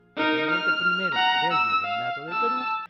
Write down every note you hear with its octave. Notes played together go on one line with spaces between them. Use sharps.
D#4 A#4
F6
F#5 A#5
E6
F5
A5 E6